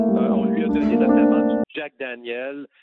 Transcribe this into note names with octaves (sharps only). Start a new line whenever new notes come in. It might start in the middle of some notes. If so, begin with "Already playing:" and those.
Already playing: A3 A#3 E4
G3
G3
D4
A3
A#3
C4
D4